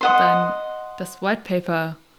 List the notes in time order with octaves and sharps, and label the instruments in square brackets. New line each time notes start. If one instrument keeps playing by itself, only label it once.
[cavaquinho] D#5 F#5 C6